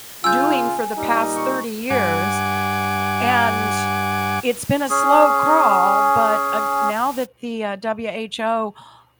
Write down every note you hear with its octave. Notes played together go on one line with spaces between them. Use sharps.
C#3 F4 G#5 E6 G6
A#2 G3 D#4
C#6
G2 F#5 G#5 D6
C#4 G#4